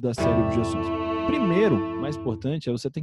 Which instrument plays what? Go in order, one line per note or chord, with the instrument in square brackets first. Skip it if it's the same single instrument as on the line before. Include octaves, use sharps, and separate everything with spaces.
[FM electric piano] E2 G2 F3 [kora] C3 G3 [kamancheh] A3 [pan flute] E4